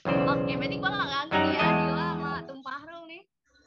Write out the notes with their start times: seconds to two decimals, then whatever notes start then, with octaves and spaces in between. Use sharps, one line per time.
0.05 B1 E2 C#3 C5 D5
1.31 F#2 F#3 G3 D#4 F#5 A#5
1.58 E2 G#3 D#5 A5